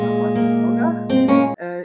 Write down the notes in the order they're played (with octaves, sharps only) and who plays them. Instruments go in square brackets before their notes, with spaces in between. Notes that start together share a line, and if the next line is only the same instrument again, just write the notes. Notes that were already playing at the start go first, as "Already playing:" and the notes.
Already playing: [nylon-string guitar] A#2 G#3
A#3
C4
A#3 C#4